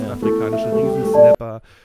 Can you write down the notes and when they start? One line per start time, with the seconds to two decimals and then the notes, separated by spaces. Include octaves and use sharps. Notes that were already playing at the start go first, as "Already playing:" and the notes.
Already playing: A3 B3
0.21 A3 E4
0.52 A4 E5
0.72 A3
0.82 G3 A4
1.03 A3
1.14 D5 A5